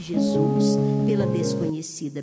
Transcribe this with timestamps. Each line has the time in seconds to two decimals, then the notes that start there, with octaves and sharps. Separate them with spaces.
0.14 G#3 C#4
0.34 C#3 G#4
0.56 G#3 C#4
0.78 C#3
0.99 G#3 C#4
1.20 A#2 C5
1.41 G#3 C#4 A#4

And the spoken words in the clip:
Jesus pela desconhecida